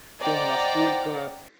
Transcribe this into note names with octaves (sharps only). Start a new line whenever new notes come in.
C5 D5 D#5 F#5 G5 A#5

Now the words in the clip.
том, насколько,